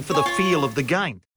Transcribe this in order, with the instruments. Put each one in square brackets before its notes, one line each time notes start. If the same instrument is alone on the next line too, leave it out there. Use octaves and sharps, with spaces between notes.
[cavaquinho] C#5 G#5
F4 C#5